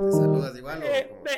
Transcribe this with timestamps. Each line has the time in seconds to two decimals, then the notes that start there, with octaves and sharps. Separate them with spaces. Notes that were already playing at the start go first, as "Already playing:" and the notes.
Already playing: G3
0.13 D#3